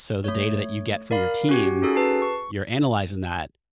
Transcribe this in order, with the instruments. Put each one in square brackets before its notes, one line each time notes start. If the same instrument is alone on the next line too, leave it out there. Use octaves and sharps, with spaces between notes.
[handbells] A3 C#5
A#4 D5 F5 B5
C#4 F#4 G4
C#4 D#4 F#4 G#4 A4
B4 A5 C7
C#6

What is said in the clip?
So the data that you get from your team, you're analyzing that